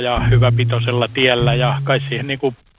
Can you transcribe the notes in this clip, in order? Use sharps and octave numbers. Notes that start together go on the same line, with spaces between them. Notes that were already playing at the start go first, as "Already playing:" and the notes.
A#2 C4
C#3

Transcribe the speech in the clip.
ja hyväpitoisella tiellä ja kai siihen niin kuin,